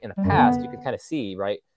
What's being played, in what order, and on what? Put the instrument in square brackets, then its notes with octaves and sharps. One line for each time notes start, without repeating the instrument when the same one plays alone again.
[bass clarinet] G3
F#2
D3
B3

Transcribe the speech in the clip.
In the past, you can kind of see, right?